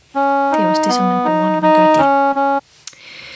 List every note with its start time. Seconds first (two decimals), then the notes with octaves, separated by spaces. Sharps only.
0.15 C#4
0.52 D#4
0.89 B3
1.25 D#4
1.62 D#4
1.98 C#4
2.36 C#4